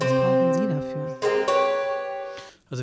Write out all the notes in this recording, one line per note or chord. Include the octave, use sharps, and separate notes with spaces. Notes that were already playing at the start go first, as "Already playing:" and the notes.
C3 C4 C5
G#3 A#3 C4 G4
G4 B4 C#5